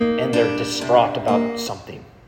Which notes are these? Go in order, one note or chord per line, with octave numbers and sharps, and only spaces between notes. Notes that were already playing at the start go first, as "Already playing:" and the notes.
Already playing: A#3 D#4
G3 D4
C3
A#3